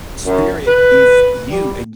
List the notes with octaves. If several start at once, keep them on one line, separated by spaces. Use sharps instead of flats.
F#2
B4
G3